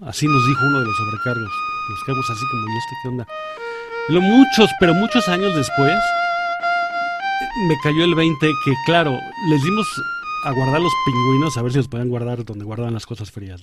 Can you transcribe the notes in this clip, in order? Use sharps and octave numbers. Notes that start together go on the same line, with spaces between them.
D#6
F6
D#6
F6
D#6
D#6
D#6
A#5
D#5
A#4
A#4
G5
F5
D#5
D#5
F5
F5
F5
G5
A#5
C6
D#6
A#5
G5
A#5
D#6
F6
D#6
A#5
C6
C6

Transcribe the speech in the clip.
Así nos dijo uno de los sobrecargos. Nos quedamos así como, ¿y este qué onda? Y lo muchos, pero muchos años después, me cayó el 20 que, claro, les dimos a guardar los pingüinos a ver si los podían guardar donde guardaban las cosas frías,